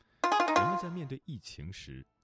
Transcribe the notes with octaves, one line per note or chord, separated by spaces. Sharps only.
F4
G#4
F4
D#4
F4